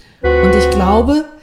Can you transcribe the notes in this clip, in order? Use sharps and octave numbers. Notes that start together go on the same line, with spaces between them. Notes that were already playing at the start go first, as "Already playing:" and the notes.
D2 F3 C4 F#4 B4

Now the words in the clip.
Und ich glaube,